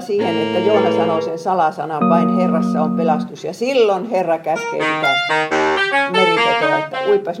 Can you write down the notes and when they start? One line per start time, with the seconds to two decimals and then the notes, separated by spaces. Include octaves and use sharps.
0.19 A2 A#3
0.74 G#4 B4
2.01 F#3 A#3 D#6
4.55 A#4
4.80 D#3
5.03 F5
5.29 D#3
5.51 D#2
5.77 G4
5.92 C#4
6.14 A4
6.37 A#3
6.62 D#4
6.94 C4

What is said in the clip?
siihen, että Joona sanoo sen salasanan, vain Herrassa on pelastus. Ja silloin Herra käskee sitä meripetoa, että uipas